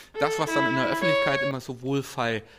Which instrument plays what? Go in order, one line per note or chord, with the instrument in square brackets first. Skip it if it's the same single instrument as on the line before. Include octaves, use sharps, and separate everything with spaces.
[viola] A4
E4
C#5